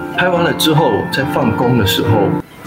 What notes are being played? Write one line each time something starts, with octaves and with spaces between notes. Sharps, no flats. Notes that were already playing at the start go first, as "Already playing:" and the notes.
Already playing: F2 D3 F3
F5
F2 D3 F3 C6
G5
A5
F2 D3 F3 G5
A#4
A#4
A#4
F2 D3 F3 A#4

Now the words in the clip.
拍完了之后在放工的时候，